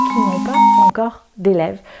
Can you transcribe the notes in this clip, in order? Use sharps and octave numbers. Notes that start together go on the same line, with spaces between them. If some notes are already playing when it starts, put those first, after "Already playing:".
Already playing: C4 B5
G#3
C4
G#3 A#5
A#5